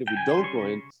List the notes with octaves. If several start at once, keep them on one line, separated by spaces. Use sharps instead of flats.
G5
C#3 G#5
C6
G3 C#4
C#6
C#3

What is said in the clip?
If we don't go in,